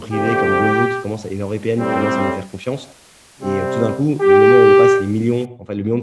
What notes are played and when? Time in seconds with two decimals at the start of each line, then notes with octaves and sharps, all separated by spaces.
0.14 D3 F3 A3 C4 G4
1.77 A2 G3 C4
3.40 C3 G3 C4
4.22 G4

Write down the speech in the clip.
Privée, comme Glovo, qui commencent, et NordVPN, qui commencent à nous faire confiance. Et tout d'un coup, le moment où on passe les millions, enfin le million de